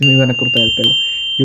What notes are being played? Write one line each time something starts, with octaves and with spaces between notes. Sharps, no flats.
F7
G7
G7